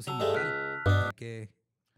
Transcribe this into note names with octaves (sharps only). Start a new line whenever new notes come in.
F#3 A5 E6 F7
G2 G#3 A3
C#2 F6 F#6 B6
G2 B2 D4 D6 D#6 F#6